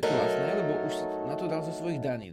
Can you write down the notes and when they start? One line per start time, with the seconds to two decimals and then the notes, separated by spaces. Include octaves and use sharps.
0.03 F#3 A3 D#4 A#4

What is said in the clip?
je to lacné? Lebo už si na to dal zo svojich daní,